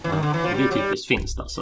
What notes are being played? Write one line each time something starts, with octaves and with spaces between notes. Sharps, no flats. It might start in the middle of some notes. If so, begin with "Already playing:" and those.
E3
D#3
D3
E3
F3
G3
F#3
G3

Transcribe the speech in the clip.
Ja. Och det är typiskt finskt alltså?